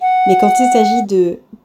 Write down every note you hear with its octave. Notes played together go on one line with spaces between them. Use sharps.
F#5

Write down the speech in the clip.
mais quand il s'agit de